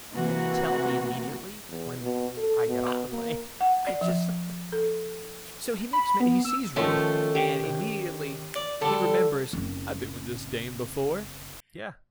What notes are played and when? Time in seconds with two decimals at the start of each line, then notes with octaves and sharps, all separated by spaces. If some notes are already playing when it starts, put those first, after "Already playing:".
0.12 C3 E3 A#3 F#4
1.69 E2
2.01 B2
2.37 A4
2.67 B2
3.12 A#3
3.61 F#5
3.87 D5
4.01 F3
4.72 A4
5.93 B5
6.20 B3
6.45 E6
6.76 D#3 F3 A3 C#4
7.35 G4
8.56 D5
8.81 D3 G3 A4
9.53 F#1 C4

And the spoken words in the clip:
and you tell me immediately when I get off the ah, plane. I just. so he makes, he sees Ruth and uh-huh. immediately he remembers, I've been with this dame before. yeah.